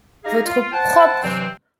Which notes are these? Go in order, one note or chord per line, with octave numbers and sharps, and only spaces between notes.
D#4 G4 G#4 F5 A#5
F4
C5 F#5 G5 A5
G2 C3 E3 F#3 C4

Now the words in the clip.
votre propre